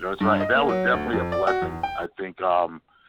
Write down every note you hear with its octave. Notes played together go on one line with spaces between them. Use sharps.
G2
D#5
A#3
F#3
D2
F2
D5
F#4
E2
G5